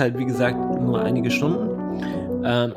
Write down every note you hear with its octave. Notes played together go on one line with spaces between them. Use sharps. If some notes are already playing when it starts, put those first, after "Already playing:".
G4
B2 F#4
G4
B1 F#4
F#4
F#3 C#4
A3
B1 A3
C#4
B2 E4
C#4
B1 A3
B3
F#3 B3
D4
B1 E4
D4
F#2 C#4
B3